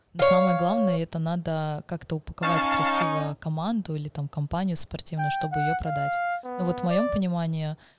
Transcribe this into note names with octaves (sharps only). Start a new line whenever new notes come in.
C#5 F5
C#4 D#4 F5 A5 C#6
G5
F#5
F5
B3
D5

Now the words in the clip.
Но самое главное, это надо как-то упаковать красиво команду или там компанию спортивную, чтобы ее продать. Ну вот в моем понимании,